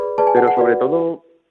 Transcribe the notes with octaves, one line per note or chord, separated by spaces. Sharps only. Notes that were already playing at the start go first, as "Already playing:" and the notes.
Already playing: G#4 B4 D5 B5
G#4 B4 D5 A5
G#5
F#5
F#5
F#4 B4 D5